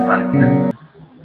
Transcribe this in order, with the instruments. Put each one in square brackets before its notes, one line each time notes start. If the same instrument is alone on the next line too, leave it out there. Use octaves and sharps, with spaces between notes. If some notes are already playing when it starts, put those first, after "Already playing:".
Already playing: [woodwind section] A#2 F#3 B3
[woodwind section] A#2 F#3 B3 [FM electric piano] C#3
[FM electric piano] B2
C#3